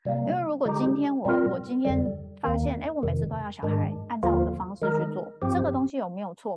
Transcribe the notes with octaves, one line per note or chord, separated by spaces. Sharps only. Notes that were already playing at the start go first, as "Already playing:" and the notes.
C3 G3 A#3
D3 G#3 D#4 G4
A#2 G3 C4 F4 A#4
F2 D3 G3
D#2 D#3 A#3
F2 C3 D#3
G#2 D#3 G#3 D4
D#2 D3 F3 A#3 F4
D#3 G#3 D#4 A#4
G2 F3 C4 G4